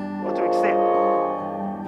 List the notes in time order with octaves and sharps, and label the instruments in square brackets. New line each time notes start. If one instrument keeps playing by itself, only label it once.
[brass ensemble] F4 G#4 A#4 C5 C#5 D#5